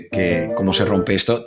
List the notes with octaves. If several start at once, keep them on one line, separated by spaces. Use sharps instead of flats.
A2 D5
A2 C5
A#3 D5
G3
A#4
A2
A4